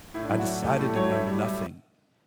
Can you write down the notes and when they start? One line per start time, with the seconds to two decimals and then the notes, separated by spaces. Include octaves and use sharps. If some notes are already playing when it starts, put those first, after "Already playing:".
0.14 A2 E4
0.23 D4
0.30 F#3 E4
0.39 F#4
0.47 A2
0.62 A3 G4
0.78 A2 A4
0.96 F#3 C#5
1.11 A2 E5
1.27 G3
1.43 G3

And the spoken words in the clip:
I decided to know nothing